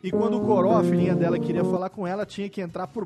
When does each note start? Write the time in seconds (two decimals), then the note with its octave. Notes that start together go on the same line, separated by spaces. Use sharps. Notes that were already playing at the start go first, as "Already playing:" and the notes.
0.13 G#3
0.42 B2
0.70 F3
0.99 D3
1.28 A#3
1.56 F#3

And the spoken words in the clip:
E quando o Coró, a filhinha dela, queria falar com ela, tinha que entrar por